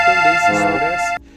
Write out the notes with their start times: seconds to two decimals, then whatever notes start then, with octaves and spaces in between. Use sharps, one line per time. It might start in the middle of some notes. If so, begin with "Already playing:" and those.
Already playing: F5 A5
0.45 G#2 E3